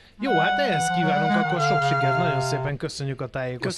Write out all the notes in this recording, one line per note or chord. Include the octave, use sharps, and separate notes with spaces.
G#3
G3 F#5
F#5
E3
F3
F#3
G3
G#3
D#3
D3 F5
C#3
C3